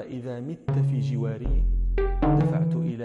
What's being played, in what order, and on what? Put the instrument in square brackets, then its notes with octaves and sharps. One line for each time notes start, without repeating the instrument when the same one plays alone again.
[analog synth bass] C#3
F1
[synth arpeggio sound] G4
D3 D#3
[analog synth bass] E3